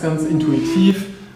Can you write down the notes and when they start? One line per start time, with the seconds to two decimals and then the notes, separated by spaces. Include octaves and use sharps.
0.12 D#4
0.61 E4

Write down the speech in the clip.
ganz intuitiv,